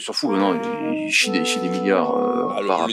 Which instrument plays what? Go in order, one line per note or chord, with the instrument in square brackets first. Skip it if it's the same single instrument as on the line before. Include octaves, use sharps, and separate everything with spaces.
[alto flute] A#3
[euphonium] D#4
[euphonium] B3 [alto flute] A4
[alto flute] C#6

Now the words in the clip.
s'en foutent maintenant. Ils chient des, milliards euh, Ah, le, par, le